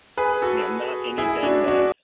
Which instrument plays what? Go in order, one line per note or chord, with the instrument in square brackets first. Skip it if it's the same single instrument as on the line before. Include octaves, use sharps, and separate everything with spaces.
[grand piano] G#4 B4
F#4 A4
E4 G#4
D4 F#4
D4 F#4